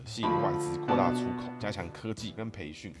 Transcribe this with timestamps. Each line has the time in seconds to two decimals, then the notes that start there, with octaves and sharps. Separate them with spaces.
0.23 D3 F3 A3 B5
0.88 B2 B3 D4 A5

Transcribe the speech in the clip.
吸引外资，扩大出口，加强科技跟培训。